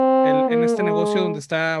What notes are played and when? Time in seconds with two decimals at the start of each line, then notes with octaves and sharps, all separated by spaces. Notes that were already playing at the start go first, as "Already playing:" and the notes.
Already playing: C4
0.48 A#3
0.76 G#3